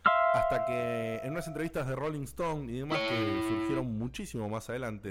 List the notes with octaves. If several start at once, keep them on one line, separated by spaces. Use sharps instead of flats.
E5 F5 C6 E6 F6
E4 C#5